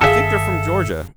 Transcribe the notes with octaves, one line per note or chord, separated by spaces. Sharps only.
G1 G2 D#3 G#4 A4 E5 F5